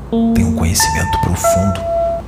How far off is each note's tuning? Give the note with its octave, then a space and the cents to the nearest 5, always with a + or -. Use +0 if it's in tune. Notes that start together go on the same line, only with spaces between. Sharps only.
A#3 -30
A5 +25
E5 +35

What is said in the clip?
têm um conhecimento profundo.